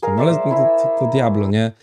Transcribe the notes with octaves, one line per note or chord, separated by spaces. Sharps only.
G#4 A#4 F5
C5 D5 E5
E4 E5